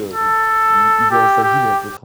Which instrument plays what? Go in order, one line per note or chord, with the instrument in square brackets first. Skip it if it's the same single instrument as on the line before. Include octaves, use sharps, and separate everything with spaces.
[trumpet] A4
G4
G4